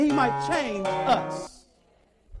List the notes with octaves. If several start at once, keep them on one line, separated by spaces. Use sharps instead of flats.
C#3
D5
D#3 F3 F#3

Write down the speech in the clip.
He might change us.